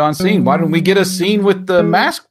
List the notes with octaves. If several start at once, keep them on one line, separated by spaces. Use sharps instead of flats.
F#3
G#3